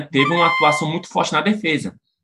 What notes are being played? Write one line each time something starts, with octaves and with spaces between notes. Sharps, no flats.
C6
D6
A5
C6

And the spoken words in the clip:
Teve uma atuação muito forte na defesa.